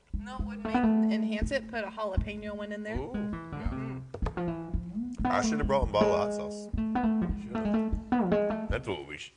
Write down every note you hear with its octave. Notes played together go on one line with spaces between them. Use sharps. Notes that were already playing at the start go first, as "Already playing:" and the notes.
G#3
G#3
A3
B3
A3
A3
A3
B3
G#3
E3
D3
D3
C3
E3
F3
E3
F3
B3
A3
B3
A3
G#3
F3
G#3
B3
A3
B3
A3
F3
G#3
A3
G#3
A3
A3
B3
F3
G#3
A3
B3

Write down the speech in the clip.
No, it would make enhance it. Put a jalapeno one in there. Ooh, yeah. Mm-hmm. I should have brought a bottle of hot sauce. You should have. That's what we should.